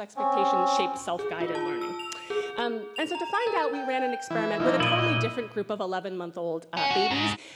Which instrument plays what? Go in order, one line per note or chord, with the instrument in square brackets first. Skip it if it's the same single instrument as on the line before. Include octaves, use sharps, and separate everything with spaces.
[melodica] C4 C#4
[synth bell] G#4
F4
A5
E6
F7
G#4
F7
A#5
A#5
A#4
[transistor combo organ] G5
E3 E4
F3 A#3 D#4
[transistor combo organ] A#2 [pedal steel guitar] E4 D#5
[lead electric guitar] C#4
F#4
G#2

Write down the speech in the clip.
expectations shape self guided learning? Um, and so, to find out, we ran an experiment with a totally different group of 11 month old uh, babies.